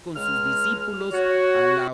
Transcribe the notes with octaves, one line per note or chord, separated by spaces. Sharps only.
C#2 G#3 F6
F#4 C#5